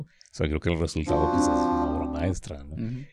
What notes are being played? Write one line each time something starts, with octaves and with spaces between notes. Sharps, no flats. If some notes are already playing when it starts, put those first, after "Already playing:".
F3 D4 F#4
C4 D4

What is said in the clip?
O sea, creo que el resultado pues es una obra maestra, ¿no?